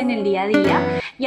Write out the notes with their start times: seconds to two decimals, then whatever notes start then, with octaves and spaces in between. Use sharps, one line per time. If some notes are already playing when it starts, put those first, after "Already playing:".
Already playing: C#4
0.54 D4
0.64 F#2 E3 B3 C#4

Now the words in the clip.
en el día a día y